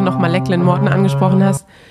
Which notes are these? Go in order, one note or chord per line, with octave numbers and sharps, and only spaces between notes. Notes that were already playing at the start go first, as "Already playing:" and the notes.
Already playing: C3
C#3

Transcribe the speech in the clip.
noch mal Lecklen Morten angesprochen hast.